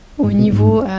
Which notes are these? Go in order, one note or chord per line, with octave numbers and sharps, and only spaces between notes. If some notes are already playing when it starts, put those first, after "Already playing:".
G#2
B2
G#2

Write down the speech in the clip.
au niveau